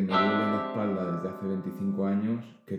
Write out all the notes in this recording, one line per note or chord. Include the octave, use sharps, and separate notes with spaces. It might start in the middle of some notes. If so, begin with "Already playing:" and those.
G#3 C4 D4 G4 E5